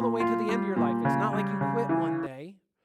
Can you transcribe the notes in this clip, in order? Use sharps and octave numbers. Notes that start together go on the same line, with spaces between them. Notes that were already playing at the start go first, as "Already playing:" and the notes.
Already playing: A#2
F4
G3
A#2
C#3
G3
C#3
E3